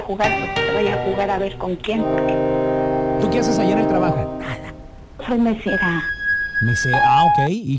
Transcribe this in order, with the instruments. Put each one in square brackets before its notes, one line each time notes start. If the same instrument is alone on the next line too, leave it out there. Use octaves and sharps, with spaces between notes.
[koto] G4
A#4
B2
[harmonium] C3 D#3 C4 D#4
[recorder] G#6
G#6
[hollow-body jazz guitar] G#5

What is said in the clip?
jugar, pues que se vaya a jugar a ver con quién, porque ¿Tú qué haces allá en el trabajo? soy mesera. Mesera. Ah, ok. ¿Y